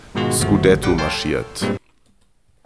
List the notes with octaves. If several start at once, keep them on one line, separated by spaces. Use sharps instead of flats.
G#2 B2 D#3 G#3 F4 F#4
G1 D#2 F3 A3 F#4
A#1 G3 F#5 D6
C#5 F5 G5 A5 C6
A4
G2 A#2 G3 G#3 A#3 C4